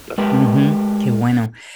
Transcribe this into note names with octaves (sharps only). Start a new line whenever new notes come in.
G#3 A3 G4 A#4 B4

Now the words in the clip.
Claro. Qué bueno.